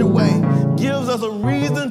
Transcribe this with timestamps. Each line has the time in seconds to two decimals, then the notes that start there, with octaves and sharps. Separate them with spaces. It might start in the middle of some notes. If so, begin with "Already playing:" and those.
Already playing: A2 E3 G3 B3 F#4
0.18 D3
0.43 C#3
1.44 B2
1.62 D3